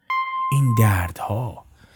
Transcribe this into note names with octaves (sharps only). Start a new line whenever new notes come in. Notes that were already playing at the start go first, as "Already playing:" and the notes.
C6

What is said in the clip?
این دردها